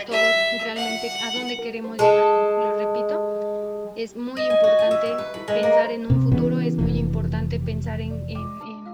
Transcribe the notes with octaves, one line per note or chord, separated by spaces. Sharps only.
E5
F#5
G#3 A4
D#5
G#5
F#4
G#5
E5
E5
B4
B5
G#3
A#3
C3
C#3 E3 B3
F1 D3 E3